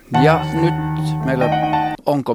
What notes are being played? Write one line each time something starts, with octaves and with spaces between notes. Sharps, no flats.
D#2 F#5 A5
D#2
D#2
D#3
D#2
A3
D#3 D#5 G5
F#5
D#3 G5
F#5 A5